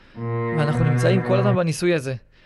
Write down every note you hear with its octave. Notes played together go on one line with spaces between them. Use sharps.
A#2
B2
B2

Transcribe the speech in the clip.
ואנחנו נמצאים כל הזמן בניסוי הזה.